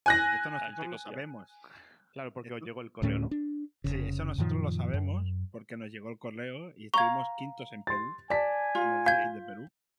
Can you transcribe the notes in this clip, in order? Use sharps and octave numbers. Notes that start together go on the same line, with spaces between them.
G#5 F#6 A#6
D2 A2 A3 C#4
D4
F1 A#1 C#3
F#2 A#2 D#3 F3
F#2
F5 A#5 C#6 G#6
C6 A6
D5 G#5 A5 B6
F4
F5 G6 G#6